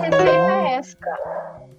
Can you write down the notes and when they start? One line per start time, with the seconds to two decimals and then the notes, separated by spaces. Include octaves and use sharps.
0.12 C#5
0.19 F#4
0.26 C5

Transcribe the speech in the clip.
receita extra.